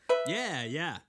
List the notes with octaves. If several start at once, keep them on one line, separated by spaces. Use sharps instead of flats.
B4 E5